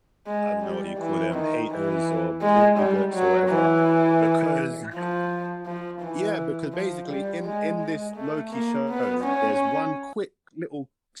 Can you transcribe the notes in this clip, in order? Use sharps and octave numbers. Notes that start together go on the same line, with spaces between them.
G#3
G3
E3
D#3
E3
G#3
G3
F#3
E3
F3
F3
E3
F3
G3
G#3
G#3
A3
A#3
B3
C#4